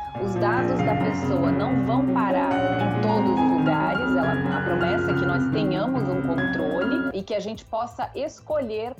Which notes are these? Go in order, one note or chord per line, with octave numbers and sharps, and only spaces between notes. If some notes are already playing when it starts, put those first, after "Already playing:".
Already playing: G#5
A#2
F3
A#1
F#1 F5
F#2
C#3
F#1
C2
C3
F#3
C#4
A#1 F#5
A#2
G#5
G#3
A#5
C4
F2 G#5
D#3
F6
F#3
F6
F2
F#1 G#6
F#2
F#6
F3
F6
F#1
C#2 F6
C3
D#3
F#3
C#2
C3
F#3 G#6
C#4
F2 F6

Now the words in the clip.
os dados da pessoa não vão parar em todos os lugares maiores. Ela, a promessa é que nós tenhamos um controle e que a gente possa escolher